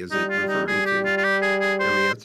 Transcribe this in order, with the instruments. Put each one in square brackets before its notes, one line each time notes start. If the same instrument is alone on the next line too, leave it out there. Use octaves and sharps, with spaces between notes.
[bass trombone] G3 [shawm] D#4
[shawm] F4
[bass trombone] G3
[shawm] D#4
[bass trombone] G3 [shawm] G#4
[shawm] G4
F4
F4
G4
G#4
G#4
C5